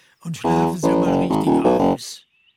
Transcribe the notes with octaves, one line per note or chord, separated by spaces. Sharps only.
E2
A1
F#1
G#1
D#1
B1
F#1